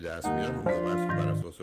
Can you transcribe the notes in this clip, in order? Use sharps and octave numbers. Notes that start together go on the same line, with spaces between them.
D#2 D#4 F#5
F3 D4 F4 D5 B6
G#2 D#3 A#6